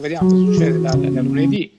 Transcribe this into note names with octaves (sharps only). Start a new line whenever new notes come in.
F#3 F#4
G#4
E3 E4
F#4
C#3
B3
C#4